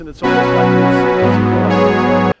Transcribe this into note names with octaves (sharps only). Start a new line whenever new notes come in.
B2 F#3 C#4 F#4 B4
G#2 F#3 B3
G#4 C#5